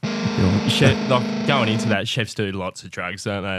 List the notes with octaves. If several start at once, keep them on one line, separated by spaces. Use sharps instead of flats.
G#3 A#3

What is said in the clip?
if you want. Chef, like going into that, chefs do lots of drugs, don't they?